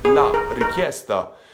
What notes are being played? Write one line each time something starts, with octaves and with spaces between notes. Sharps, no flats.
G#4
A#4
A#4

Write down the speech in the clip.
la richiesta